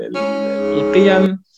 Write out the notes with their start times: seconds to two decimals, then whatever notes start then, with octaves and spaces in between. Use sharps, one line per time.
0.15 G#3 C#4
0.56 D#4 G#4
0.96 G#3